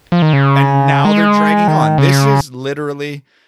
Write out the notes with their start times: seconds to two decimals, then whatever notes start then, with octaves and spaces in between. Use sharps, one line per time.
0.12 F3
0.22 D#3
0.33 C#3
1.05 G#3
1.68 D#3
1.98 C#3